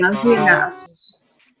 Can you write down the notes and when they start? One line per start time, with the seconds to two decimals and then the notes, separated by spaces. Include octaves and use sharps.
0.12 C3
0.25 C#3
0.30 G4
0.36 D3 F#4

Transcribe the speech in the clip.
no descuiden a, sus,